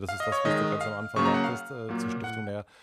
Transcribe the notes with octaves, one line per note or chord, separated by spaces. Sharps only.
F5
D#5
C#5
D#3 G#3 D#5
F5
C#3 F#3 A#3 C#6
A#5
F#5
F5
A#2 F#3 A#3
F#5